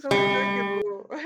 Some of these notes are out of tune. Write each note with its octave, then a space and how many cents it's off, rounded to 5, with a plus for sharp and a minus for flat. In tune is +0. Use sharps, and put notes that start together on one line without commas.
G3 +30